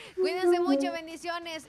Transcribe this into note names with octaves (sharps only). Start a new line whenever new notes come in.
F#4
F4
C#4